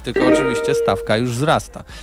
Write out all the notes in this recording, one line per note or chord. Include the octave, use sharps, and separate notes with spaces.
G4
D#4
D#5
A#4